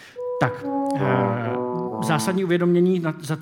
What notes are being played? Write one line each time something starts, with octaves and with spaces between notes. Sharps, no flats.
B4
C#4
G2
B2
A2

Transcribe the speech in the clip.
Tak, eh, zásadní uvědomění na,